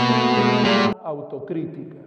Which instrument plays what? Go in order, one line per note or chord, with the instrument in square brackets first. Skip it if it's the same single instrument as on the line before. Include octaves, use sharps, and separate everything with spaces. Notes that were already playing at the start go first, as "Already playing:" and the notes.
Already playing: [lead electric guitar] B2 [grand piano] A#3
[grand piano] A3
G#3
[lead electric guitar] A#2 [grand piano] G3